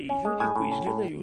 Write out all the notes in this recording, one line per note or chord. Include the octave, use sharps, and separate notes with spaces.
C#4
G#3
A2 G#5
A2
C#4
A2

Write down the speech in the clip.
i ljudi koji izgledaju